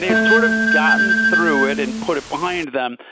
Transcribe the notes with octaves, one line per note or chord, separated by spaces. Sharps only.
A3 G6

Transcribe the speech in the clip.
they had sort of gotten through it and put it behind them.